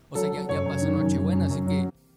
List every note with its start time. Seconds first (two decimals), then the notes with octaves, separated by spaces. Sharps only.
0.15 F#3 A4
0.32 F#3
0.49 F#2 C#5
0.66 F#2
0.82 D#3
1.00 F#2
1.16 F#2
1.32 F#2
1.50 F#2
1.67 F#3